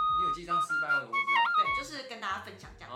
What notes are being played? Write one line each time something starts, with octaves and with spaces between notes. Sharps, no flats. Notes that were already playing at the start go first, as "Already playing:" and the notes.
Already playing: D#6
D#6
F6
F6
C#6
C#6
A#5
F6
D#6
C#6